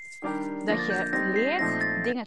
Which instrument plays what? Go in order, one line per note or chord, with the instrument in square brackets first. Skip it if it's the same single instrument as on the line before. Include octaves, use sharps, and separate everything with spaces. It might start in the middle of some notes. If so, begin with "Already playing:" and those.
Already playing: [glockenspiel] C7
[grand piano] D#3 G3 D4 G4 A#4
[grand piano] D3 F3 A#3 D4 [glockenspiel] A#6
[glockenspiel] A6
G6
[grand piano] G3 C4 D#4 [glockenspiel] A#6
[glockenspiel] C7
[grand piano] A#2 F3 A3 C4 D#4 [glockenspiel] A#6
[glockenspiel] A6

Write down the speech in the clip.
dat je leert dingen